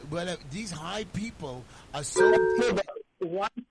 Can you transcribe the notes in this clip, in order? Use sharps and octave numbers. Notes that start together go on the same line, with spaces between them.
F#4 A4 C5 A#5 G6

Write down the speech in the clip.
Well, uh, these high people are so. No,